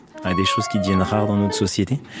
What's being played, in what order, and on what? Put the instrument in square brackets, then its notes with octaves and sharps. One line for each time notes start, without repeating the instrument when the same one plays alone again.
[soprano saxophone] D#4
C#6
C#6
F5
D#5
C#6
G4
D#5
D#4
A4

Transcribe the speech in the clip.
à des choses qui deviennent rares dans notre société,